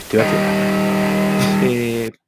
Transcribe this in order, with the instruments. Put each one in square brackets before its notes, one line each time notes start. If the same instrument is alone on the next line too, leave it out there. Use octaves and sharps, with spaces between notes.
[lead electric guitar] D#3 G3